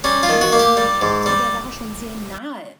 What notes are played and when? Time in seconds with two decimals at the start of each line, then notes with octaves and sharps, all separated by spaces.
0.04 G3 C#4
0.23 F4
0.29 D#3
0.41 F#4
0.52 A#3
0.59 G4
0.77 G3
1.01 G#2
1.26 G3